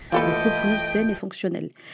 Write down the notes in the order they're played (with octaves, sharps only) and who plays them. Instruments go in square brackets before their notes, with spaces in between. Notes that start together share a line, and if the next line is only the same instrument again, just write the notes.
[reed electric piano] E3 F4 [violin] A3 D#5 [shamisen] A#3 A4 B4 [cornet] G5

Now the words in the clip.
beaucoup plus saine et fonctionnelle.